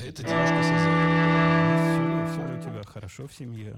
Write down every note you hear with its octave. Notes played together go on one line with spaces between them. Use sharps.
E3 D4 E4